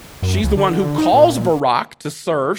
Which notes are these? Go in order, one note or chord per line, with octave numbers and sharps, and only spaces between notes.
F#2
C#2
D3
D3
D#4
A#2